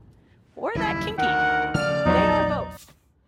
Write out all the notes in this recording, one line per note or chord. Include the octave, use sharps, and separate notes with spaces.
F#1 D#2 G3 E4
D2 D#3 A#4 F#5
C#3 F3 A3 D5 F6
A#1 E2 F3 F#3 D#4